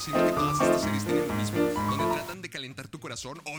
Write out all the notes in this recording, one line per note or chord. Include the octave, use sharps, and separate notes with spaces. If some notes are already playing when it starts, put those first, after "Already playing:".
Already playing: D#6
F3 A3 C4 D#4
D3 D6
D6
F3 A3 C4 D#4 C#6
G#2
F3 A#3 D4
G#2
F3 A#3 D4
G#2 B5
C#6
F3 A3 B5
A#5